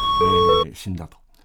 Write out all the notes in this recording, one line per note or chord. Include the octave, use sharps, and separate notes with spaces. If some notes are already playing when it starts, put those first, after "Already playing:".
Already playing: C#6
A4
B4